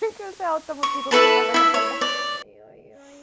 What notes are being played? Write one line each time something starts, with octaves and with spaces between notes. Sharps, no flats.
C#6
E4 A4 B4 A5
E4 E5
C#5
D5